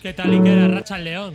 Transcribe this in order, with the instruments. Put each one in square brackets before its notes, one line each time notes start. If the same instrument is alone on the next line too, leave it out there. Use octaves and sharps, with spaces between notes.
[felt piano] A2 A4 [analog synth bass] F#3